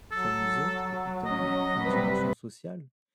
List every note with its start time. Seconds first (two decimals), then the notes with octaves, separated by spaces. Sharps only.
0.12 F#3 A4
1.25 C#4 D#5
1.82 C3 G3 B4